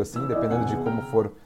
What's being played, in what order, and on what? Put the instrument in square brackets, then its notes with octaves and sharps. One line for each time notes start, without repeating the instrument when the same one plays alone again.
[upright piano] E3 E6
[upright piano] E2 E3 [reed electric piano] E4 D5 D#5
[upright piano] E1 F#5 G#5 [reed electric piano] C4
[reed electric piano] C3 B3 G#4
[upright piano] G5 A#5 F6
[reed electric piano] C3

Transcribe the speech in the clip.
assim, dependendo de como for